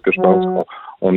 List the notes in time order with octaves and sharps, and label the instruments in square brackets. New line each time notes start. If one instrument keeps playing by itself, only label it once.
[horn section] F#3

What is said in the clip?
que je pense qu'on